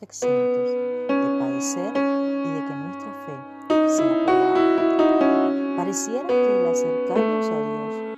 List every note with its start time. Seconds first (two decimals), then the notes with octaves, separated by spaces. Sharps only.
0.22 B3
1.09 C#4
1.95 C#4
3.70 D#4
3.98 E4
4.28 F#4
4.55 E4
4.78 E4
4.99 D#4
5.21 C#4
6.29 B3
7.16 A3